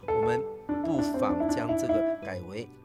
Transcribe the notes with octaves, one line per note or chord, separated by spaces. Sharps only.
A4
A4
D4
E4
E4
D4
C4
D4
E4
D4
E4
E4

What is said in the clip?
我们不妨将这个改为